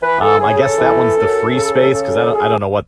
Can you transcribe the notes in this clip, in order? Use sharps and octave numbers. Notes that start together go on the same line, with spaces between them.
E3 B4
A4
C#3 G#4
A4
E3
F#2
C#3
C#3
F#2 G#4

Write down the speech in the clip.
Um, I guess that one's the free space because I don't I don't know what